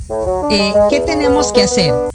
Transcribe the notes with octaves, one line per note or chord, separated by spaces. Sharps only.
A2
F#3
D4
G#3
G#3
E2
C#3
B3
G#3
B3
B3
D4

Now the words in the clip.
eh, ¿qué tenemos que hacer?